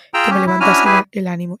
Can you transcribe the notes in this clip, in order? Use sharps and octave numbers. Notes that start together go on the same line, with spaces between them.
F4 G#4 G5 A#5 E6
C#4 G4
E4
C#4 D4 E4 F#4 G#5 F6
E4 G4 G#4 B4 G#5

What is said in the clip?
que me levantase el ánimo.